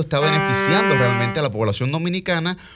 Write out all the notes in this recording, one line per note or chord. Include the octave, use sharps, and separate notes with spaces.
G3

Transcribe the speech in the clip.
está beneficiando realmente a la población dominicana